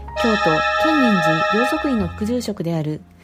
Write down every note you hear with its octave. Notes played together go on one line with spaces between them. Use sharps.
D#5 G#5 E6 A6 A#6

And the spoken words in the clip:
京都建仁寺両側院の副住職である